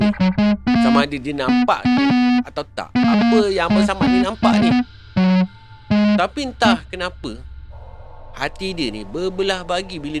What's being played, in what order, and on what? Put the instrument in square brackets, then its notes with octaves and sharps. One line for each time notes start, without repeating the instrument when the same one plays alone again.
[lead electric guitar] G#3
F#3
G#3
B3
A#3
B3
B3
C#4
B3
B3
A#3
G#3
A#3
G#3
C#4
B3
A#3
G#3
A#3
B3
F#3
G#3
A#3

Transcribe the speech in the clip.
ni. Sama ada dia nampak ke Atau tak? Apa yang Abang Samad ni nampak ni? Tapi entah kenapa hati dia ni berbelah bagi bila